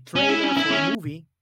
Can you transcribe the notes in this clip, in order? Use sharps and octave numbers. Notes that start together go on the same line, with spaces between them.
C#4
E4
C#4
E4
C#4